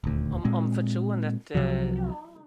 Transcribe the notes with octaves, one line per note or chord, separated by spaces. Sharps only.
D#1 D2
A#2 G#3 C4
C2 C3 F3 F#3